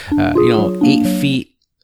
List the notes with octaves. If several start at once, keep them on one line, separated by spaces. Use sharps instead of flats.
D4
F4 G#4
F#3
A#3 D4
F#3